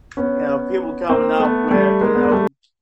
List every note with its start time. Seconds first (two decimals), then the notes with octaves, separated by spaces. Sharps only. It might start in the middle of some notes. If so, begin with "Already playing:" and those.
0.17 B3 C#4
1.09 A#3 C4
1.40 A3 B3
1.71 G3 A3
2.01 G#3 A#3
2.14 B3
2.23 A#3
2.32 G3 A3